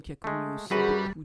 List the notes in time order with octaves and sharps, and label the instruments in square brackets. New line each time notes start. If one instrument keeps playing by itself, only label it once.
[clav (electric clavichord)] G#3 A3
[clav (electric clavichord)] F#2 F#4 B4 [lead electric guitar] G3 [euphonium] G#4